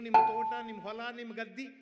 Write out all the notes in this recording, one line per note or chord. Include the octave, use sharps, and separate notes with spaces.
A5